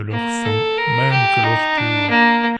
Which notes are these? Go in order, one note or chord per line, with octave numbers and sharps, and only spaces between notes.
A#3
A4
A#4
G4
D#4
D4
A#3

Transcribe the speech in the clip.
leur fin, même que l'or pur,